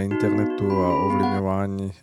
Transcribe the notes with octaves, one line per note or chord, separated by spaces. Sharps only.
D#4 F#4
B3
F#4
C#4 B5
G#4 B5
B3
F#5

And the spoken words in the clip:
internetu a ovlivňování